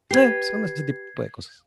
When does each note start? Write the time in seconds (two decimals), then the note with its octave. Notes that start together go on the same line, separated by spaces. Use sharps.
0.11 G4 B4 G#6 C7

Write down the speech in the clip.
eh, son ese tipo de cosas.